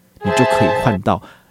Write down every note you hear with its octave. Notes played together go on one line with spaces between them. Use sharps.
G#4 C5 E5 A5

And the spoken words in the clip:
你就可以换到